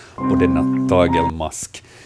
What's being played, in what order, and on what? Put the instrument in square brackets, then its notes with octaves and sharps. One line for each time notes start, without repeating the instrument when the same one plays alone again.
[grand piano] C3 G3 C4 C6
A#5